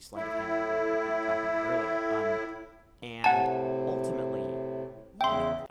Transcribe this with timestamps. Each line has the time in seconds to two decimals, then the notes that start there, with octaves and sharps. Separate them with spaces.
0.16 A2 E4
3.24 A2 C3 F#5 G#5 A5
5.21 E2 C#3 E5 G5 C6